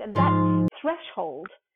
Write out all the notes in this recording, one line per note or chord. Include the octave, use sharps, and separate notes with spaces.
G#2 F3 G#3 F4